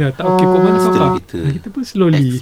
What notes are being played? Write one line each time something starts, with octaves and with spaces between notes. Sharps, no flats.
F#3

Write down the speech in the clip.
Tak okey kok mana tu papa? kita Ah, kita pun slowly.